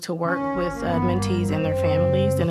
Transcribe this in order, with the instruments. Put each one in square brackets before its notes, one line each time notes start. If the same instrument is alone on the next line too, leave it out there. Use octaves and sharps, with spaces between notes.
[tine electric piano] D#3 [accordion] C#4
[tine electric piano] D#3
G1
[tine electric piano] G1 [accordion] A#3
[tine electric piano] G2 [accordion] B3
[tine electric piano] G2
[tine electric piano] G3 [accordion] A#3
[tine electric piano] G2
[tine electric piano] F#2 [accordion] C4
[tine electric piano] F#2
F#2
C#3
C#3